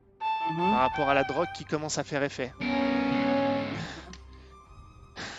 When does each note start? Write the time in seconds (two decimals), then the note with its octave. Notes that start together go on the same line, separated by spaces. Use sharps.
0.22 A5
0.59 A5
0.95 G5
2.61 G2 B3 C#4 A#4
3.12 G#2 D3